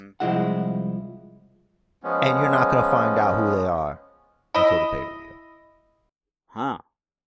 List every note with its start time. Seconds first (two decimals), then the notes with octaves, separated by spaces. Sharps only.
0.20 C2 D#3 F3 G#3 E4 F#5
2.03 F3 G#3 B3 C#4
4.54 E4 D#5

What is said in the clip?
Mhm. And you're not going to find out who they are until the pay-per-view. Huh.